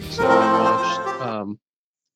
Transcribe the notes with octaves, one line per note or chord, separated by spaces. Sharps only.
A2 F3 C4 A#4
A#4
C5
A4
C5
C5
F4
G4